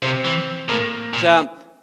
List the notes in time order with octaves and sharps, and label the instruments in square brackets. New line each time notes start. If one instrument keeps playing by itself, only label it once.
[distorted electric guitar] C3 [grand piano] C4 C5
[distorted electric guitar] E3
[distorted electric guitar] A2 [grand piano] A#3 A#4
[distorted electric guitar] A#2